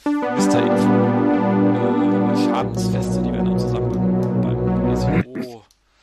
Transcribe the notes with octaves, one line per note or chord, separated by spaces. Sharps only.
D4
B3
G3
A#2
D4
B3
G3
A#2
D4
B3
G3
A#2
D4
B3
G3
A#2
B1
F#3
B2
B1
B1
F#3
B2
B1
B1
F#3
B2
B1
B1
F#3
B2